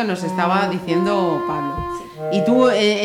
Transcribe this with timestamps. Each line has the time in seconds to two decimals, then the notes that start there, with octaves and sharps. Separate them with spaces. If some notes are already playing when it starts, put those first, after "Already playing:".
0.15 F#3
0.86 F4
2.14 D#3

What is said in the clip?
que nos estaba diciendo Pablo. Y tú, eh,